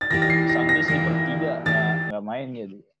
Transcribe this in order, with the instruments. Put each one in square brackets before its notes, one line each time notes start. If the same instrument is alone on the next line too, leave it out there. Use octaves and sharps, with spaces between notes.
[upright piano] A6
[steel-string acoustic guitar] E3 A#3 E4 G4 [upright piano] A#6
[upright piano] A#6
C7
A#6
A#6
[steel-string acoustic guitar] E3 A#3 E4 G4 [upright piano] A#6
[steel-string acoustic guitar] E3 A#3 E4 G4 [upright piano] A6